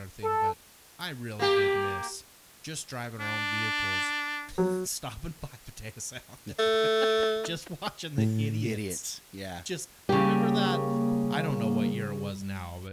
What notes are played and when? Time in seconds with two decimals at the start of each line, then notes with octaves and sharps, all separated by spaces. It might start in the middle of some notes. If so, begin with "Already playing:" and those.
0.23 A4
1.39 A#3 G4
3.20 D4
4.58 F#3
6.59 A3
8.18 A2
10.09 C#3 G3 A#3 G4